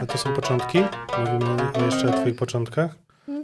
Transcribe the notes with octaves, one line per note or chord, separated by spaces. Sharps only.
G3 A#3 D4
C#3
F#3 B3 E4
B2
G3 A#3 D4
A#2
G3 B3
D3
G3 C4
C#3
E3 A3
D#3
F#3 A3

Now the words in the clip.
A to są początki? Mówimy o jeszcze o Mm. twoich początkach?